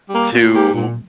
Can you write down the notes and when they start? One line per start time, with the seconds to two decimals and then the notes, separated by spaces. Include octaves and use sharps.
0.09 G3 A#3
0.31 A#2
0.52 A#3 G4
0.73 A#2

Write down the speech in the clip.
to